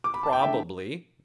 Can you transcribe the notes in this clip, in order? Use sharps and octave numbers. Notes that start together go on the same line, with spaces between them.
D6
B5
A5
G5
D3 A3 D4 E5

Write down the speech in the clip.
Probably,